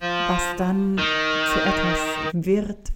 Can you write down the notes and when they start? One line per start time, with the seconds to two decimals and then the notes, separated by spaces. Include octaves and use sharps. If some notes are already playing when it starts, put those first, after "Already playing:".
Already playing: F3
0.98 D#3